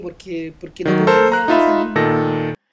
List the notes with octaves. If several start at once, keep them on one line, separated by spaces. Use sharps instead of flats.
D#3 F#3
A4 A#4 C5
A#5 F#6
D#4 F4 E5 B5
A#2 D#3 A4 A#6